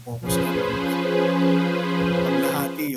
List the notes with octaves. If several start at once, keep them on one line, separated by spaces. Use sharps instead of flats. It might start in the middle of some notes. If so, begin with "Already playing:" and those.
F3 C#4 G#4 B4 C5